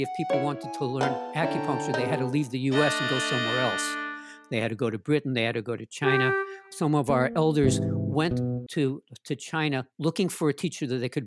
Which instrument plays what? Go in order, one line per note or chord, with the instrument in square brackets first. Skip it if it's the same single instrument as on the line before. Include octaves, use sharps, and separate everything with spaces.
[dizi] F#5
[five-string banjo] E4 A#4 C#5
[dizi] G#5
[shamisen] B3 F4 [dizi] A5
[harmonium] D3 G5 A#5 [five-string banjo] C#4 D4 E4
[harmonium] C3 B3 [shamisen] D#4
[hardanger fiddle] A3 D#5 [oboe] D4
[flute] G4
[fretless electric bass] A#3
G#2 C3 E3
B2